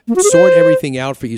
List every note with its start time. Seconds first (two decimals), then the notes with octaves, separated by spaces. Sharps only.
0.08 A#3
0.16 F#4
0.24 G#4
0.31 C5